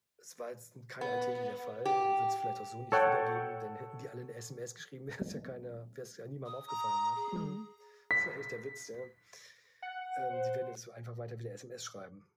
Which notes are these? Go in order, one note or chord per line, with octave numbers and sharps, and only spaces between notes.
B3
G4
A4 C#5 F#5 G5
D#6
A#5
G#4
B6
F#5
C5